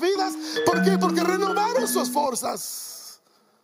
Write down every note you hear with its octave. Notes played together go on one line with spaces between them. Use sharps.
D#4
A#4
F#3
E4
F4
G#4
B3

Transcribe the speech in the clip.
vidas. ¿Por qué? Porque renovaron sus fuerzas.